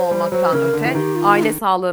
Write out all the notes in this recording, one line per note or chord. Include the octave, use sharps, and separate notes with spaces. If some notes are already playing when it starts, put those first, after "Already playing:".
Already playing: C5
G3
F#3 C5
C#3 A#4
D3
E3
D#3 G4
F4
D4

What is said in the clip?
olmaktan öte aile sağlığı